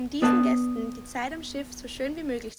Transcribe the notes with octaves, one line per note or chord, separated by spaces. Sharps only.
B3 D4 B4 F5 A5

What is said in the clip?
um diesen Gästen die Zeit am Schiff so schön wie möglich